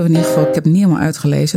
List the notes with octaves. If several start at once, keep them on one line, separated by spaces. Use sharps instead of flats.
C3 D#4